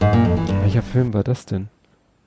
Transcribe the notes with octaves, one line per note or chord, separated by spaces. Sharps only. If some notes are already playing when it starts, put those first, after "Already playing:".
G#2
A#2
F2
E3
G2